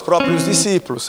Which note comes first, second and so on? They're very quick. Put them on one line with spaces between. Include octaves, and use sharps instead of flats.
C#4 C4 E3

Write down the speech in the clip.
próprios discípulos.